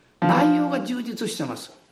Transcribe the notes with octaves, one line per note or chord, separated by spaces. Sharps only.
F3
E3
F3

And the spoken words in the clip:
内容が充実してます。